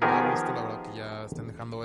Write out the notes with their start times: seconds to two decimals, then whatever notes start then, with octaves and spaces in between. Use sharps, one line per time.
0.02 D#3 F3 B3 G4 G#4 A#4